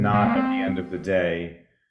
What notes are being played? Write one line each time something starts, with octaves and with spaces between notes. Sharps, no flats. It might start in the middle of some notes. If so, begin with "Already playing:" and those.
G#3
A#3
C4